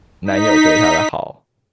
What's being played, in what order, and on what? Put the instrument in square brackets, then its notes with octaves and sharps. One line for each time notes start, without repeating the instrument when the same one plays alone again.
[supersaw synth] D#4 B6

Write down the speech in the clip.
男友对她的好，